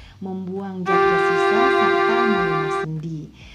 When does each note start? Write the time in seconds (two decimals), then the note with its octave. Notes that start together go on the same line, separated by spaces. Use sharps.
0.87 F4 G4